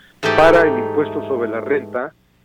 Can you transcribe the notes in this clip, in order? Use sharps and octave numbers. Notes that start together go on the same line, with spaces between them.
G#2 E3 A3 D#4 G4 D5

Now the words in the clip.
para el impuesto sobre la renta